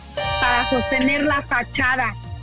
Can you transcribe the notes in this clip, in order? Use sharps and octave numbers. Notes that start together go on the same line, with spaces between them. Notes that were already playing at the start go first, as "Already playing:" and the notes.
D5 G5 A#5